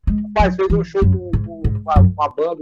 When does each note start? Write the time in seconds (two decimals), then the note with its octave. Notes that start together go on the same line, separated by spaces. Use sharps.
0.07 G#3
0.39 F#3
0.70 E3
1.02 F#2
1.33 G#2
1.64 G#2
1.96 F#2